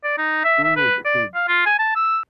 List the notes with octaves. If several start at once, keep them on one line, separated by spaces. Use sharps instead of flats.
D5
D#4
E5
E5
B4
D5
F5
F4
G#5
A5
E6